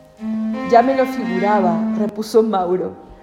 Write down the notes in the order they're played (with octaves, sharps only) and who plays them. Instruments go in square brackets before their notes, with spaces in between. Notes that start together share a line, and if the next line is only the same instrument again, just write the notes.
[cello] A3
C4
C4
A#3
A3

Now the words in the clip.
Ya me lo figuraba, repuso Mauro.